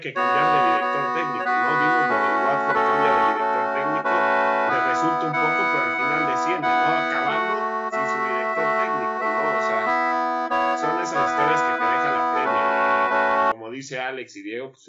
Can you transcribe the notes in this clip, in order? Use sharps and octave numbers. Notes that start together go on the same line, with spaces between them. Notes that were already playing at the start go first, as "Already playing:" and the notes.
B3 F#4 C#5
B3 F#4
C#5
B3 F#4 B4
A3 C#4 F#4
B4
A3 C#4 F#4 A4
A3 C#4 F#4
A3 C#4 F#4 B4
B3 E4
B3 E4 F#5
B3 E4
B3 E4 F#5
A3 F#4
A3 F#4 E5
A3 F#4
A3 F#4 E5
B3 E4
B3 E4 C#5
A4
B3 E4 C#5
B4
A4
B4
B3 E4
A4
A3 C#4 F#4 B4
A3 C#4 F#4